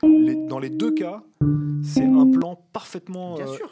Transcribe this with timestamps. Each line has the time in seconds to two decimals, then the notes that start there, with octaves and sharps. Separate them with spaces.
0.03 D#4
1.41 D3
1.96 C4